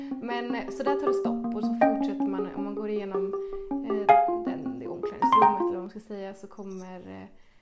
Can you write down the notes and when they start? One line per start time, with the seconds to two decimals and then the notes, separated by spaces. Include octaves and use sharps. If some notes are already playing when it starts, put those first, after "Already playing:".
Already playing: C#4
0.11 C4
0.31 G4
0.50 C4
0.68 G4
0.87 G4
1.07 G4
1.25 A#3
1.44 A#3
1.63 A#3
1.81 C#4 D#5 G5
2.01 C#4
2.20 C#4
2.39 G#4
2.57 C#4
2.77 G#4
2.96 G4
3.15 G4
3.33 G4
3.53 G4
3.71 C#4
3.90 G4
4.09 G#4 F5 G#5
4.28 F4
4.47 C4
4.66 C4
4.85 F4
5.03 G#4
5.22 C4 A#5
5.33 C6
5.41 G#4 G5 A#5
5.60 F4